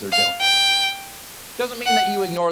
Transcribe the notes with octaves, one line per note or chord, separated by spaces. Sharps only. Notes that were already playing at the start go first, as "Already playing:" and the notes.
F5
G5
F#5